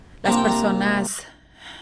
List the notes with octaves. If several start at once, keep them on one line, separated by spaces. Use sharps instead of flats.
C3 A#3 D4 F4 A#5
G5
A#5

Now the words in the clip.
las personas